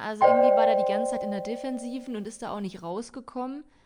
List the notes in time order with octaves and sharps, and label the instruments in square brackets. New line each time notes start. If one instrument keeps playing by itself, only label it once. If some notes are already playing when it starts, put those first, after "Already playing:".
[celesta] C5 D5 D#5 G5 C6